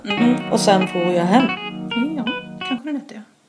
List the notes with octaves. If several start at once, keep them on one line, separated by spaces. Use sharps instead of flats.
G#4
D#3 F#3 A#3 D#4 F#4
F#4
G#4
F#4
E4
F#4
G#4
A#4
B4
F#4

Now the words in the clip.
Mm. Och sen får jag hem. ja, kanske den heter